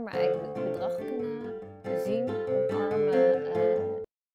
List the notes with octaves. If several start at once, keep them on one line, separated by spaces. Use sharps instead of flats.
D3 F3
D2
C3 A3 D4 F4
F3
A3 D4 G4
D3
G3 F4
G2
G3 C4 F4 A4
C3
G3 F4 A4
C3
G3 D4 A4
D3
F3 C4
D3
F3 A3 F4 A4
G2